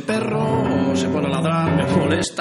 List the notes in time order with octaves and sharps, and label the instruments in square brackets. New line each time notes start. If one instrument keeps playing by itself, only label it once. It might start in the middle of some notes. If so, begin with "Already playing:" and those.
[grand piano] A2
B2
A2
[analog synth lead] D3
[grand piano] G2
[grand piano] F#2 [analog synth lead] C3
[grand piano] F#2 [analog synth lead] C3
[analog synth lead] C3
E3
[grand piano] F#2
[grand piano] G2 [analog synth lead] C3
[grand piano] G2 [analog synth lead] D3
[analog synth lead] E3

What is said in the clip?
perro, o se pone a ladrar, me molesta,